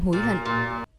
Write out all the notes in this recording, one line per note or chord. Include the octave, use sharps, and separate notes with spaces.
A#2
A#2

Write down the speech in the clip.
hối hận.